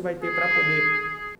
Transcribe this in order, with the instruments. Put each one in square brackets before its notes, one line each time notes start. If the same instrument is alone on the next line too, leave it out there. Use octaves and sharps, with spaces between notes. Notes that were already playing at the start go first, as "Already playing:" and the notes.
[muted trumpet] G#4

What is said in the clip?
vai ter para poder